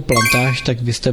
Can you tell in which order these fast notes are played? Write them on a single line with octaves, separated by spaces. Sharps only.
C7 C#6 G6 D7 D#7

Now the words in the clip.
plantáž, tak byste